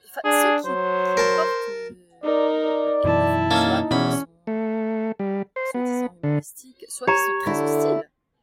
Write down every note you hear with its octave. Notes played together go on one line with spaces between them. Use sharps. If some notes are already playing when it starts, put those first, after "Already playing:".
D4 G#4
F#3 C5
A#4 A5
D#4 A#4 D5
D5
F#2 B2 E3 E4 A5
A#3 C#4 D#4 A4
E2 B2 C#4 B5
A3
G3
C5
B3
D3
G4 C#5 A#5
D3 A3 E4